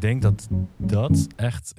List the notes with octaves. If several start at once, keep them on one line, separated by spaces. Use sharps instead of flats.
G#1 G#2 F#3
F#1 F#2 F#3
G#1 G#2 F#3
F#2 D#3 G#3 C#4